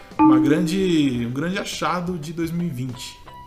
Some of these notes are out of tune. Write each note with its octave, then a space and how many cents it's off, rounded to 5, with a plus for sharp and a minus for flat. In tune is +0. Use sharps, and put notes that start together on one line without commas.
D#4 +0 A5 +0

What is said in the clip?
uma grande, um grande achado de 2020.